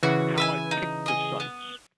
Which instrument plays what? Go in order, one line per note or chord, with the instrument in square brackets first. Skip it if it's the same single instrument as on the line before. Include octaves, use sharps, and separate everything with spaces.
[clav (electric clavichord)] C#3 E3 [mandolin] F#4
[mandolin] B4 E5 G#5
D#4
G#4 D#5
B3